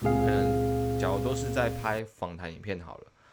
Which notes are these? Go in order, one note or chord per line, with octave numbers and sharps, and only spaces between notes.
C#2 A#2 C4 G#4 F5